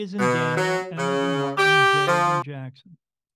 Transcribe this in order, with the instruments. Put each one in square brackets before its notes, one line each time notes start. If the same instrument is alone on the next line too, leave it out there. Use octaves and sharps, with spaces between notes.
[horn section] B2
F#3
C#3
G4
F3